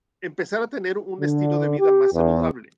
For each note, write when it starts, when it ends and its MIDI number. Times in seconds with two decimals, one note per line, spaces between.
1.19 1.78 50
1.78 2.08 67
2.13 2.48 40